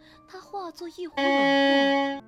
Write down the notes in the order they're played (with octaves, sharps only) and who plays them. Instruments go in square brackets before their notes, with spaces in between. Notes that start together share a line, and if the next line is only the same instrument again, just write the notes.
[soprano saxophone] C#4